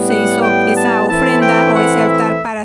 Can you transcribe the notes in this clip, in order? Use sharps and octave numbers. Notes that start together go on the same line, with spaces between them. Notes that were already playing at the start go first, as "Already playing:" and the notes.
Already playing: A2 G3 B3
F#5
G5
A5
E3 A3 C4 E4 A5
G5
F#5
E5